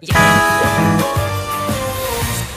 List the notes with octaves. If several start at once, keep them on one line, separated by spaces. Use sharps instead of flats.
G#2 E3 E4 G#4
G#2 E3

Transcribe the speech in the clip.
Yes.